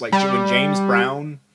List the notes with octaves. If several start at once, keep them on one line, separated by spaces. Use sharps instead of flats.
G3